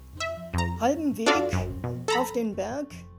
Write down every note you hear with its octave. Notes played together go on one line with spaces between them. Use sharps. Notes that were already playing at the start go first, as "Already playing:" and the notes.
E5
F2 A#5
D4 F4 F#4 A4 D5 F5
F#2
B2
A4 A#5 B5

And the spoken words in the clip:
Halben Weg auf den Berg